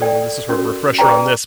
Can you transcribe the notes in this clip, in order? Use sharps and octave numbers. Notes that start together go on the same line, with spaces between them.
A4 D5 G5
C#4 F#4 A#4
G#4 B4 D5 G5 A#5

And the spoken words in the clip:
And this is sort of a refresher on this.